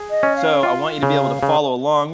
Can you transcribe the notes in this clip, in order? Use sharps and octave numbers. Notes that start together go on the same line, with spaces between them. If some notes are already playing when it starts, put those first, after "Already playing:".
Already playing: G#4
D#5
C#4
F5
F4 F5 G5
C#3
C#3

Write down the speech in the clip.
so I want you to be able to follow along.